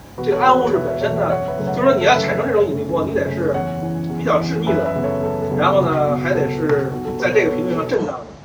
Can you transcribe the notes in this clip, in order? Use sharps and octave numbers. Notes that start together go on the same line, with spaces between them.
E1 F#4 B4
A4 C#5
E2 B2 F#4 B4
F#4
E1 B4 E5
B4 E5
B2 A4 C#5
E2
B4 E5
F#2 C#5 F#5
B4 E5
C#3 F#3 A3 C#4
C#5 F#5
F#2 B4 E5
A4
C#3 F#3 A3 C#4 B4 E5
A4 C#5
F#2
C#3 A3 C#4
F#2
C#3 A3 C#4
E2 C#5 F#5
E3 C#4
E2
E3 C#4
F#2 B4 E5
B4 E5
C#3 F#3 B3
A4 C#5
F#2 A4
A4
C#3 F#3 B3
C#2 F#4
B2 B3
C#2 A4
B2 B3
B1 F#4
A4
B2 B3 F#4 B4
A4 C#5
B1 A4 C#5
B2 B3 A4